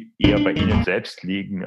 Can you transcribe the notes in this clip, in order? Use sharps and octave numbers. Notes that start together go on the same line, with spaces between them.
B1 B2 F3 D4
D4
F#2 D#3
D#1 G#1 D#2 A#3